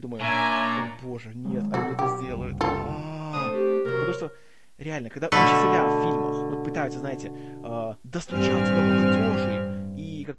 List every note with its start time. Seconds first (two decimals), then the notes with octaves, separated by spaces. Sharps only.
0.20 A#2 C#4 D4 C#5 D5 E5 G#5 A#5
1.45 D#3 F#3 G#3
1.74 B2 F#3 F#4 A4
1.99 G4
2.28 F#1 C2
2.61 F4 A4
3.33 A3 C4 D4 D#6
3.54 G4
3.85 C3 F#3 A#4
5.32 B2 D3 A3 A4 B4
8.28 A1 G2 C4 G4 G#5 F6